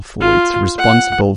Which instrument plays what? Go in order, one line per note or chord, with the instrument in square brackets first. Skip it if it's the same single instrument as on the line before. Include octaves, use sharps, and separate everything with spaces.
[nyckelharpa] F4
F#5